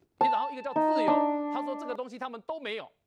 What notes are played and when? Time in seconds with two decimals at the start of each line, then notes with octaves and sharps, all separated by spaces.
0.21 A5
0.76 D#4
1.08 D4